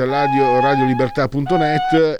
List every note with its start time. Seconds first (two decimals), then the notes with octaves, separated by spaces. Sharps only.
0.11 G#5
1.48 F#5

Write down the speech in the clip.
radio, radiolibertà.net